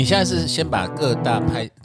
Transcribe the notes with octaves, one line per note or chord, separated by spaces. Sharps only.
B2
D3
D#3
E3
E3
D#3
E3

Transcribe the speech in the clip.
你现在是先把各大派